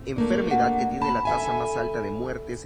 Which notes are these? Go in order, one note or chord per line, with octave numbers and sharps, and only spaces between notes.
A3 A#3 D4
F#5
A5 B5
A4 E5 G#5